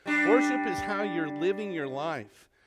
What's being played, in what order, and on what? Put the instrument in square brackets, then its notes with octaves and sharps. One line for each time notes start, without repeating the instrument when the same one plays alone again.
[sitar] G3 D4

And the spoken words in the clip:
worship is how you're living your life